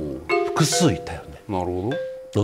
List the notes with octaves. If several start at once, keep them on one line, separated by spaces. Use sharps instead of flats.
F4 G4 G#4 F5
B4 F5
C5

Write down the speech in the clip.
複数いたよね。なるほど。